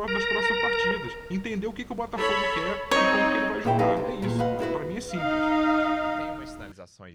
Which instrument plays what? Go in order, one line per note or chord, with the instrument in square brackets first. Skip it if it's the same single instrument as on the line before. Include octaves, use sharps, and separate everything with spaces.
[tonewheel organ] A#4 A#5
[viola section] A4 C#5 B5
[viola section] C4 D#4 [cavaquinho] C#5
[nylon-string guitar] D#2 A#2 G#3 E4 E5 G5
D#4 E4 G4 A4 B4 F5
C3
E2 A#2
B4 D#5 F5 F#5
B3 E4 F#4 B4
[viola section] D#4 F5